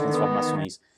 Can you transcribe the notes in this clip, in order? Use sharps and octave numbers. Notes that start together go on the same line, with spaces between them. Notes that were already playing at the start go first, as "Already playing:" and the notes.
Already playing: D3 D#3
B3